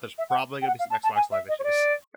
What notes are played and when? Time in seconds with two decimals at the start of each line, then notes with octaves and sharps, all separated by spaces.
0.18 E5
0.30 F#5
0.62 G5
0.67 F#5
0.79 F5
0.90 A5
1.04 A5
1.16 G#5
1.32 E5
1.49 D#5
1.59 C#5
1.64 D5